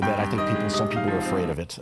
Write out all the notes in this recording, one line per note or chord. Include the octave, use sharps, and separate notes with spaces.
G2 G5
G2
D#3 D#5
G#3
C3 D#5
D#4
F5
F3
F5
C4